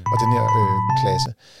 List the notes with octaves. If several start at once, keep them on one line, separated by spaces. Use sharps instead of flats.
A2 B5
A5
B5
A2
B5
F#3
C3 A5